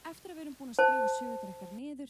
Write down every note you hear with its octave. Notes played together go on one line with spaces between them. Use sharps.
C5 A5